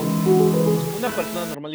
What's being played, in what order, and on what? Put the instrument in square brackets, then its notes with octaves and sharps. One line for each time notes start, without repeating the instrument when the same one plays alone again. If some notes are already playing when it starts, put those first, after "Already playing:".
Already playing: [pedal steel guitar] C#3 E3 G#3
[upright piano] F#4
G#4
B4
G#4
[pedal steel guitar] A3 E4 B4